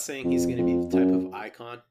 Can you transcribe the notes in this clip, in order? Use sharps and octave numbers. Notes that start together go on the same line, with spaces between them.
F2
F2
F#2